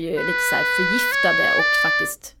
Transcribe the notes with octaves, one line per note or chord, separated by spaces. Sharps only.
B4
C#5
D5